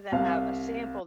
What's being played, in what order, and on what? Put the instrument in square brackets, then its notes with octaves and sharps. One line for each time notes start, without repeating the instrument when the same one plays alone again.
[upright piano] C2 F5